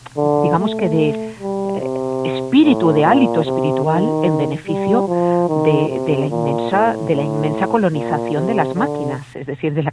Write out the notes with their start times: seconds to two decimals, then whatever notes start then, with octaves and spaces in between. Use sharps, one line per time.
0.17 D3
0.58 A3
1.40 G3
1.80 C3
2.62 A2
3.03 A#2
3.44 C3
3.85 D#3
4.67 G3
5.08 F3
5.48 D#3
5.89 C3
6.30 A#2
6.71 A2
7.12 A2
7.94 A#2
8.35 C3
8.76 D3